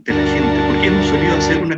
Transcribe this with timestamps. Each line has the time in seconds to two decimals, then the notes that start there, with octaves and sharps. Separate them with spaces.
0.10 D2 G2 D4 F#4 A#4 A5